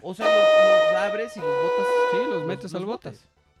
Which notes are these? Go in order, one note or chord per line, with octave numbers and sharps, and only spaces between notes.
D#5
B4